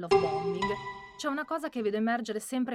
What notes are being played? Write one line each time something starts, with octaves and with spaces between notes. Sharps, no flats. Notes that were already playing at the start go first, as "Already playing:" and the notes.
G4 C6
B5